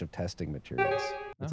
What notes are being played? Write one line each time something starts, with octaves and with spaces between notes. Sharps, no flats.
G4
C#5
G#4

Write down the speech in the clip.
of testing materials. It's